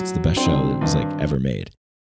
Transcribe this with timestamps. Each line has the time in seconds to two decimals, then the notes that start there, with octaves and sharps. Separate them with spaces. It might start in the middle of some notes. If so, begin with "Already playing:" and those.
Already playing: F#3
0.36 C4 D4
0.45 D#4
0.53 D3 D4
0.81 G2 D#3 D#4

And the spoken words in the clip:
It's the best show that was like ever made.